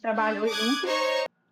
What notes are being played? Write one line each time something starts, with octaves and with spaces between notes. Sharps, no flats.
D4
D6 D#6 F#6 G#6
D#4 C5 C#5 C#6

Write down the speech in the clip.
trabalhou juntas,